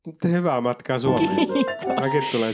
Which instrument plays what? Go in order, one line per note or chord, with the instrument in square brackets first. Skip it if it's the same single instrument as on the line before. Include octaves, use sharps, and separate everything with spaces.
[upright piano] G1 D#3 F#3 [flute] A5
[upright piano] F#3 G3 D4
[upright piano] A#4 [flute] C5
[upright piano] E5 A6 F7
[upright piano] C4 G4 [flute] F#5
[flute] A#5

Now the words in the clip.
hyvää matkaa Suomeen. Kiitos. Mäkin tulen